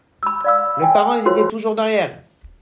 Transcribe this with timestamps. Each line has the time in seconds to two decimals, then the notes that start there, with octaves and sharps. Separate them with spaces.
0.23 B5 E6
0.44 D5 F5 E6
0.80 F5 G5 G#5
1.26 F4 F#4 A#4 C5 C#5 C6